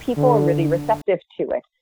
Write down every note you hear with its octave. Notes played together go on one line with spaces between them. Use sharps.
D3